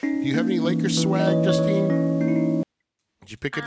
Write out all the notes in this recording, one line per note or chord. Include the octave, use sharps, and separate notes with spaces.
C#4 D#4
A#3
E3
E3
D#5
E3 C#5
C#5
E3
E4
E3 C#4
A#3 D#4
E4
D#4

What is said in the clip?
Do you have any Lakers swag, Justine? Did you pick up?